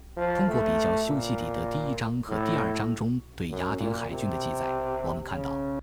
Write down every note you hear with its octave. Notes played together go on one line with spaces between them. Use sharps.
F3
A3
A#2
A2
F#2
A#2
C3
C#3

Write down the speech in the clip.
通过比较修昔底德第一章和第二章中对雅典海军的记载，我们看到，